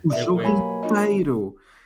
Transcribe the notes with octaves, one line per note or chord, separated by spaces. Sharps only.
D#3 F#4 A4 D5 E5
B2 F#3 A#3 G4 C#5 G#5 B5
D4 F4 D#5